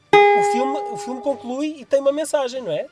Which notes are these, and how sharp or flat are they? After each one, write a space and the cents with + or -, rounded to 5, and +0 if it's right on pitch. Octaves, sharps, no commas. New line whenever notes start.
G#4 -30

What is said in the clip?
o filme, o filme conclui e tem uma mensagem, não é?